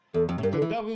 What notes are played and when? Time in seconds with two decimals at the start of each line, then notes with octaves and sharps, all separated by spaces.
0.14 E2 A4
0.29 F2
0.38 A2
0.43 G2 A#4
0.53 D3
0.57 A4
0.62 E3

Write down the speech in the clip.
И когда вы